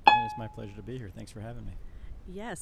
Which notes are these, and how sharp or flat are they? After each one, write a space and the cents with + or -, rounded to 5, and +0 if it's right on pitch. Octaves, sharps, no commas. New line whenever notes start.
G#5 +35